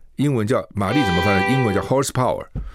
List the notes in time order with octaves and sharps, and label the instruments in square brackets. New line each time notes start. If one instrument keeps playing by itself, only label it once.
[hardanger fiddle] G4 B4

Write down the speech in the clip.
英文叫马力怎么翻呢？英文叫 horsepower，